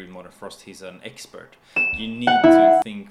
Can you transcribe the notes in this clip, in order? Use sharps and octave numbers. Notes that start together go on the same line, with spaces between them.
E7
F#5
E4